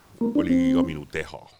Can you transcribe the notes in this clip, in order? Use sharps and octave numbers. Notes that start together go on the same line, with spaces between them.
A#3
D4
C4